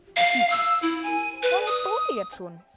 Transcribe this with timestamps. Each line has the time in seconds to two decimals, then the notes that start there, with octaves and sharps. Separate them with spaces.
0.16 F5
0.50 E6
0.82 E4
1.03 G#5
1.43 B4
1.66 D#6